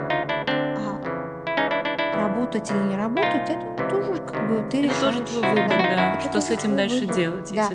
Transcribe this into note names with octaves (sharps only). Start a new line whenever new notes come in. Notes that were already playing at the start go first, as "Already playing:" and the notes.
Already playing: D2 C#3 E3
D#4 F4
D4 E4
D2 D3 C4 D4
F2 C#3 E3
E4
C#2 C#3 E3 C#4 D#4
D4 E4
D4 E4
D4 E4
F2 C#3 E3
C#2 C#3 E3
E4
C2 A#2 D#4 F4
C#2 C3 E3
C#2 C3 D#3
F#2 C#3 E3
C2 C3 D#3 E4 F#4
D#4 F4
D4 E4
F#4
D#4 F4
F#2 D#3 E4 F#4
G2 D3
D#2 C#3 E3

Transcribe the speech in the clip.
А работать или не работать, это тоже как бы ты Это решаешь. тоже твой выбор, да. Это Что с этим дальше выбор. делать, Да.